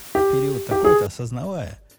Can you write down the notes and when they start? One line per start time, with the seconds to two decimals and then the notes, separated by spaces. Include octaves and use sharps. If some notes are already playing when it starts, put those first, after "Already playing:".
0.15 G4
0.71 G4
0.85 G#4